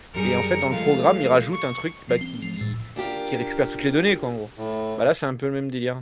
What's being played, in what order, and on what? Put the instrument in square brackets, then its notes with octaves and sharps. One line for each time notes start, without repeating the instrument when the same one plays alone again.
[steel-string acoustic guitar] F#2 G3 G#4 [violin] A#4 C#7
[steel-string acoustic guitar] F3 G#3 A3 [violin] F5
[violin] C#6
[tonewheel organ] F3
C4
F3
A2
[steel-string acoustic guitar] D4 F4 G4 A#4
[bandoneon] A2